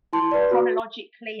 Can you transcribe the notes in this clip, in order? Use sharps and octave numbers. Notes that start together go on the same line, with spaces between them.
E4 A5 C6
B4 D5
F#4